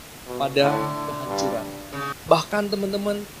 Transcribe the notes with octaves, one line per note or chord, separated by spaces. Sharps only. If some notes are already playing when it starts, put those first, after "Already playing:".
B2
A2 D3
G2
C#3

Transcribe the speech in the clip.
pada kehancuran. Bahkan teman-teman,